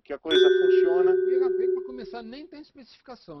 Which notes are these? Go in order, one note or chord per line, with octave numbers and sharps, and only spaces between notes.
F#4 G4